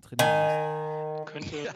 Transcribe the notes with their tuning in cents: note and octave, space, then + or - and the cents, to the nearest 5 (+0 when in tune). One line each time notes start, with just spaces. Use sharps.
D#3 -15 G#5 +0